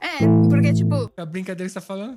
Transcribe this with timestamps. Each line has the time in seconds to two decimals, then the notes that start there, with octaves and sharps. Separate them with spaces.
0.20 A2 E3 A3